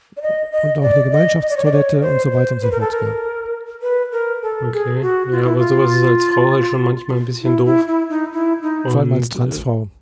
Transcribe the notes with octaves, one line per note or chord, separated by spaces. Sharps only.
D5
D#5
D#5
D5
D#5
D#5
D5
C#5
D5
C#5
C5
C5
B4
A#4
A4
A#4
B4
A#4
A4
G#4
F#4
F4
E4
F4
E4
E4
E4
D#4
E4
D#4